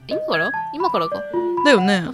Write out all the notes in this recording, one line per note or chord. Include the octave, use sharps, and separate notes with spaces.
D#5
G#6
A5
B5
D6
D5
F4
B5
F#5